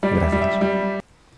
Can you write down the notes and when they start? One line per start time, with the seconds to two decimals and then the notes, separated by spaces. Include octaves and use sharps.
0.03 G3 D5
0.23 E5
0.32 G3
0.42 E5
0.61 G3